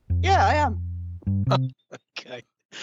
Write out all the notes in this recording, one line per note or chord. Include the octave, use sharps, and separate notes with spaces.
F2
G2
C3